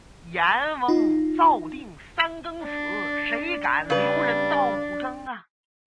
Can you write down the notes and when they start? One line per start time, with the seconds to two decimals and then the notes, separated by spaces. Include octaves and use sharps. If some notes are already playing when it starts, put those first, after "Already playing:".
0.88 D#4 F4
2.64 D4
3.90 C#3 G3 D4 B4